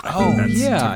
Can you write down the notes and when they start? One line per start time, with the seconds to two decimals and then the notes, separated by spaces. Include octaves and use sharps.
0.17 G1 A2 G#3 A#3 B6 D7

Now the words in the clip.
I Oh, think that's, yeah,